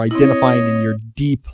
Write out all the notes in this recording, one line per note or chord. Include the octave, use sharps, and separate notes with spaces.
C4 E4 C#5 D#5